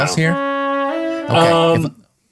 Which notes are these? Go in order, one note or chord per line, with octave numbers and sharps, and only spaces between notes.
C#4
E4
D4